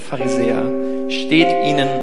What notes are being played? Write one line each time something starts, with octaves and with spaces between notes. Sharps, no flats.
C4 G4 C#5 G5
G4 C5 F5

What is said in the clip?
Pharisäer steht ihnen